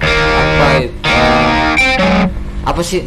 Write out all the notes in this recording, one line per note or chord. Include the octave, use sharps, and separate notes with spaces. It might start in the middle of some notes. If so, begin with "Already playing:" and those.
D#2 A#3
D#3 A#3
C5 G5
F#3 G#3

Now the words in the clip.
apa itu eh, apa sih?